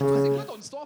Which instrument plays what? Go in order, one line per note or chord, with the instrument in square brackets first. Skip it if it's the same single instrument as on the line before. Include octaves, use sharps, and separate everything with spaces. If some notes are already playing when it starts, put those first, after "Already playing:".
Already playing: [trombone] C#3